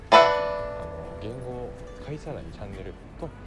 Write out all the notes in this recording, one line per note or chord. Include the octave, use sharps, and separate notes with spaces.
E3 D4 B4 E5 F#5